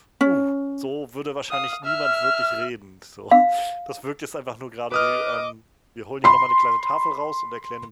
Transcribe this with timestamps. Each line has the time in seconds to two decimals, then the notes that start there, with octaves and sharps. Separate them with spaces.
0.21 C#4
1.51 F5 D#6
1.85 E5 F6
3.31 F5
4.92 B4 D#5 D6 D#6 F6
6.24 B5 C6